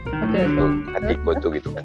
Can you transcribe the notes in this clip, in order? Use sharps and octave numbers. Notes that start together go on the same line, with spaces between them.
D#3
A2
F#3
D3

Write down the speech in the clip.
Oke oke. itu hatiku itu gitu kan.